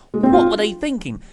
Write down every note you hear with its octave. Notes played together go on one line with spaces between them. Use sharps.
G#3
C4
F4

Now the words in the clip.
what were they thinking?